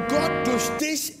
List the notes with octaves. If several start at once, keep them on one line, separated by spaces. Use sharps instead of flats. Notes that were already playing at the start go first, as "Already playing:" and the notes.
Already playing: G#1 A#3
F#2 D#3 F#3
G#1